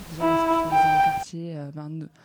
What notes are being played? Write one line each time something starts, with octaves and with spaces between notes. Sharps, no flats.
E4
G5